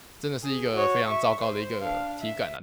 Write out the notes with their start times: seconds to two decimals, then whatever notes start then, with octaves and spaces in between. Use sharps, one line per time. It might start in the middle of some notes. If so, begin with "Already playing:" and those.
0.43 G#4
0.72 F#4 C#5
1.04 E5 C#6
1.41 C5
1.81 D4 F5
2.22 E5